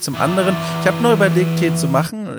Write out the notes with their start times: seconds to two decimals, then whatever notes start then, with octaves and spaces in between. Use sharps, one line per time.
0.13 E3 D5